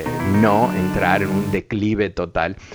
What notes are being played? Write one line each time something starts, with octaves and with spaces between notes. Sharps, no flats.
B2 D#3 D#4
E3 E4
D#3 A#3 D#4
D3 D4
D3 F#3 D4
D#4
G2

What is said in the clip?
no entrar en un declive total.